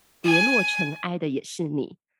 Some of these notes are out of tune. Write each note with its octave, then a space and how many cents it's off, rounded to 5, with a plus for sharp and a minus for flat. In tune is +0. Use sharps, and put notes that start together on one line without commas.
G#5 +15